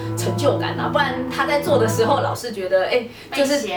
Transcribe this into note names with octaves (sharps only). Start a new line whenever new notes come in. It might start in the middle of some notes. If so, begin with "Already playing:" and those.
Already playing: A2 B4
F3
E3
E2
E3
E3
A2 A4
B4
A2
C5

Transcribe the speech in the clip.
成就感啊，不然他在做的时候老是觉得哎，就是